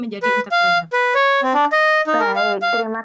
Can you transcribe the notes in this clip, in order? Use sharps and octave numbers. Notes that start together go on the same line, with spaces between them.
B4
F5
B4
C#5
C4
D4
D#5
D#4
A#4
F5
F5